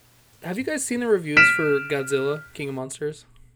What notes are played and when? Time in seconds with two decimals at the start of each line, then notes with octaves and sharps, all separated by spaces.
1.37 F6 B6 D7 E7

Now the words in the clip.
have you guys seen the reviews for Godzilla King of Monsters?